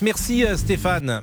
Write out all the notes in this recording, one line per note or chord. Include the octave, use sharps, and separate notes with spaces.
D#3 F#3
F3 G#3
E4
G#1 D#3
G#2 D3
C2